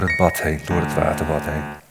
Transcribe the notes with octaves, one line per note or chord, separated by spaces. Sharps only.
A#6 C#7
D2